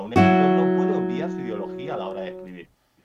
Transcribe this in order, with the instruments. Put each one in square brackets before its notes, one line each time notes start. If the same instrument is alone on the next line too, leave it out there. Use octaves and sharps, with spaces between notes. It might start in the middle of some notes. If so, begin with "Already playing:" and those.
[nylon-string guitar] F#3 E4 F#4